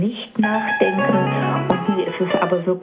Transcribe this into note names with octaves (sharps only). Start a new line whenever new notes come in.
G#5
A5
G#5
G#5
C#3 G#3 B3 C#5
A4
G#4
F#4
E4
G#4
A4
B4
D5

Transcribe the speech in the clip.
nicht nachdenken. Und mir ist es aber so